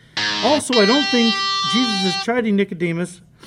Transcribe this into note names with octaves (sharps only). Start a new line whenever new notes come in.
G#2
G4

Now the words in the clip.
Also, I don't think Jesus is chiding Nicodemus